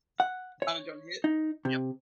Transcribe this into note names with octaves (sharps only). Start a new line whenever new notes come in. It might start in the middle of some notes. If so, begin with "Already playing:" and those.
F#5
C#5
D#4
C3